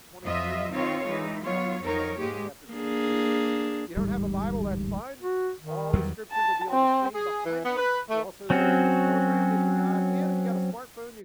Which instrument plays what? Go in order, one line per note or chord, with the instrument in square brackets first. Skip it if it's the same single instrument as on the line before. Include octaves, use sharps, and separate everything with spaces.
[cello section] F2 F#3 F4 D#5 E5
D#3 C4 D#4 F4 C#5
E3 G#3 D#4
F#3 B3 F4 C#5
F2 F#3 D#4 A#4 C#5
G#2 G#3 A#3 G4
[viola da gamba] A#3 D4 G#4
[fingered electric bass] D1 A1 G#2 G3
[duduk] F#4
D#3
[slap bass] E2 F#3 G3
[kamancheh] A5
C4
[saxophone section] G#4
E3
B3
B4
A3
[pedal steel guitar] F#3 C4 C#4 F#4